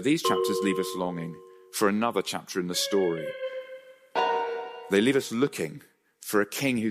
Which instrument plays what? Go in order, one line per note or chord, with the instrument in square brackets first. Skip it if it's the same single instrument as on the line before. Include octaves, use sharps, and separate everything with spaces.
[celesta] F#4 A#4 C6 F#7 G7
[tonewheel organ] C#5
C5
[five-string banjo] A#4 B4 F#5 A5 A#5